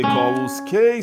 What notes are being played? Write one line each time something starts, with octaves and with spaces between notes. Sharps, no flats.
C#4